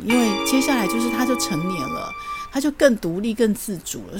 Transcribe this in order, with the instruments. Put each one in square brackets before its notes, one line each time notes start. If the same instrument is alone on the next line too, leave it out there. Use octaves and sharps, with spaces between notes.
[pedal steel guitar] C#4 G#4 A#4 [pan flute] E4 [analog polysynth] D6